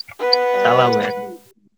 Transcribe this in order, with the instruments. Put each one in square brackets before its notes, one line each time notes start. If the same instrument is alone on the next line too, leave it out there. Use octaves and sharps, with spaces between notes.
[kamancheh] B4 F#5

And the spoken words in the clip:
Eh, Salam, ya.